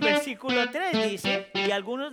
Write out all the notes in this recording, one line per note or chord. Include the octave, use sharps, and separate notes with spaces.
D4
B3
A3
G3
G3